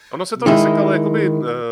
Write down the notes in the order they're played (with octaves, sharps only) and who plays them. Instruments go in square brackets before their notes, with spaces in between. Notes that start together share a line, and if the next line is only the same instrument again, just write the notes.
[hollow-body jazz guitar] D#3 G#3 E4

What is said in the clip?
Ono se to hmm. nesekalo jakoby uh,